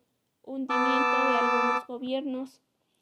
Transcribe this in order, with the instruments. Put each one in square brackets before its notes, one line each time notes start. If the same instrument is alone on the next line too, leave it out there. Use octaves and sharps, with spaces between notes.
[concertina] B3 A5 D6 E6